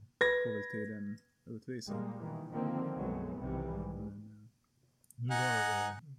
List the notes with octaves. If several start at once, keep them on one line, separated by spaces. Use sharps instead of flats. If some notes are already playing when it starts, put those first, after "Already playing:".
B4 G#6 A#6
A#2 G3 G#3 A#3
B2 D#3 E3
D3 D#3 F3 A#3 C4
B1 F#2 F#3 G#3 A3 B3
B1 C3 D#3 E3 G3
G#2
D#4 F#5 G#5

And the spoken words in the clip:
får väl tiden utvisa. Men eh, Nu tar eh,